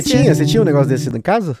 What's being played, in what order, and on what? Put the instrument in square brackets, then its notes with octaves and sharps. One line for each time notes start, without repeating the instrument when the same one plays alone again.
[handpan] D4
C#3
D#3
F#4
E3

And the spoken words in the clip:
Você tinha? Você tinha um negócio desse em casa?